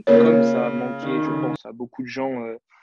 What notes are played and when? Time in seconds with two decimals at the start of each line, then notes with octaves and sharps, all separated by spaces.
0.07 C#3 A#3 F4 A#4 C#5
1.02 D#3
1.26 C#3